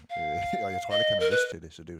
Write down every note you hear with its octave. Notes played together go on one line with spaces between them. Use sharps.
F5
D#5
A#4
B4